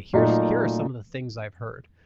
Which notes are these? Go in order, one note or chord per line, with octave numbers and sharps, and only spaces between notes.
A#2 F#3 A3 D#4